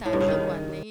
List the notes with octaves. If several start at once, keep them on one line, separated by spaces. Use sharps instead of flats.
A2
G2
C#3
D#3